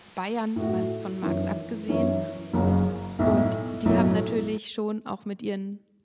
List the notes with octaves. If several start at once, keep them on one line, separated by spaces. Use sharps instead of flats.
A2 A3 F#4
F#2 E3 C#4
F#2 E3 C#4 E4
F#1 F#2 C#3 F#3
B1 A2 A3 E4
B1 A2 F#3 A3 E4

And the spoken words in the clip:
Bayern, mal von Marx abgesehen. Und die haben natürlich schon auch mit ihren